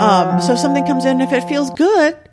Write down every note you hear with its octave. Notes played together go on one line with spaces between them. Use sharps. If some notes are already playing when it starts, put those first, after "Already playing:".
Already playing: F#3
F3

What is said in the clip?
Um, so if something comes in, if it feels good,